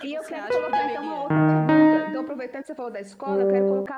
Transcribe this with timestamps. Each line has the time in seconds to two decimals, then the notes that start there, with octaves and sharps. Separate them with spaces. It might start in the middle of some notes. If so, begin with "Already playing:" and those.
0.50 B4
0.73 G#5
1.30 D#3
1.69 D#4
3.27 G3